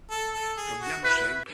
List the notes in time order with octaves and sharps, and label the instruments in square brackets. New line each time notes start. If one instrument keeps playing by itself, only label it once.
[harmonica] A4
A4
G#4
F#4
[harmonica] E4 [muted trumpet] B4